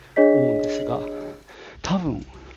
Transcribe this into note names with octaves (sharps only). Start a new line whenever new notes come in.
D4 G#4 C#5 D#5 B6